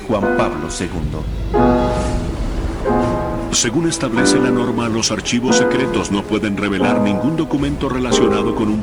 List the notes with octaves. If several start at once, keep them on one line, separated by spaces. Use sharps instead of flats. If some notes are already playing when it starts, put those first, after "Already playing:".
B3 F4 B4
B2 B3 F4 G#4
B2 B3 F4 G#4 C5
G3 B3 D4 F4 B4
F3 B3 F4 B4
B2 B3 D#4 G#4 C5
D#3 G#3 C4 G4 C5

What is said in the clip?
Juan Pablo II. Según establece la norma, los archivos secretos no pueden revelar ningún documento relacionado con un